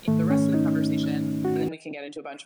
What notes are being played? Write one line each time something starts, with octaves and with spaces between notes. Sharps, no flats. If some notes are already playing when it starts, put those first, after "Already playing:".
G#2 D#3 A3
C#4
D#4
F#4